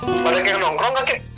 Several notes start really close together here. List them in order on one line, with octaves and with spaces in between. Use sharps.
B3 F#4 F4